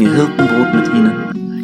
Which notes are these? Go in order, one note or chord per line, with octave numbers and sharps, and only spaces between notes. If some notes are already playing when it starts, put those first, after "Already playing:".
D#3
F4
D#3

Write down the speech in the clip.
ihr Hirtenbrot mit ihnen.